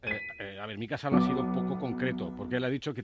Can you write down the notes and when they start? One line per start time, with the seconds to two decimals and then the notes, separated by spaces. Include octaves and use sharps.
0.07 B6 D#7
1.11 B1 B3 D6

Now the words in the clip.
eh, eh, a ver, Mika Salo ha sido poco concreto, porque él ha dicho que